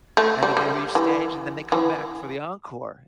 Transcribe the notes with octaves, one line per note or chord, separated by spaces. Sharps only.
A3
G3
G3
E3
E3